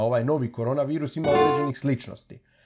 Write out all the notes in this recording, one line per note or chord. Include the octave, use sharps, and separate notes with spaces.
F4 F#4 A4 F#5